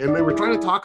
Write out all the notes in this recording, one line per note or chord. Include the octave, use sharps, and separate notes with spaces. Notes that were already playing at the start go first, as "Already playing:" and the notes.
D5
E4
G#4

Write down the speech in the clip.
And they were trying to talk